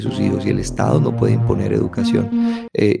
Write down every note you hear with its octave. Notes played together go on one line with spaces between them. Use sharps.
C3
E1
A#2
F2
A#3
A#3